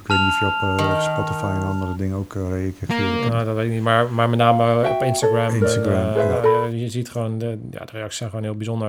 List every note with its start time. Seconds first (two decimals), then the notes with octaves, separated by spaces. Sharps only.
0.10 A5 F6 F7
0.79 D#3
2.91 A#3
4.40 F5
4.83 F#4 E5 G5
5.22 A4 C#5
5.61 A#4 D5
6.15 G#4 B4 C5 E5
6.44 A4 B5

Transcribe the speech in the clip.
Ik weet niet of je op Spotify en andere dingen ook reageren kan. Nou, dat weet ik niet, maar, maar met name op Instagram. Instagram, en, ja. nou, ja, je ziet gewoon, de, ja, de reacties zijn gewoon heel bijzonder.